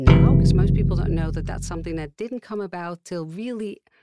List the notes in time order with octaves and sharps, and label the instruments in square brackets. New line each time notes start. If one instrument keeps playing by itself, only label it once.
[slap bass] F#1 C3 E3